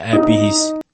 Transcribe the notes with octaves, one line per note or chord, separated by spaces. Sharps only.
D#4